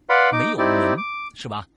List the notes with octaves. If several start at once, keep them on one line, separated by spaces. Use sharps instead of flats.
B4 D5 F5 F#5 B5 C6
D#4 D6
C4 D#4 E4 G4 D5
D6